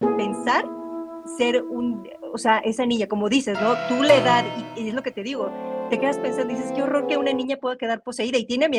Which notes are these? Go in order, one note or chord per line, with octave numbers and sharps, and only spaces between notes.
A#3 B3 E4 G#4
E3 E5 F5 A#5
B2 D#4
F#3 A3 C4 D4 C5
D3 F3 G3 A3 C#4 A4
E3 A#3 C4
B3 C#4 G#4 B4